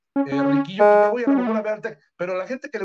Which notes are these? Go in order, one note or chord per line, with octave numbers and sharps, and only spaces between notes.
C#4
C#4
G#3
C#4
B3
A3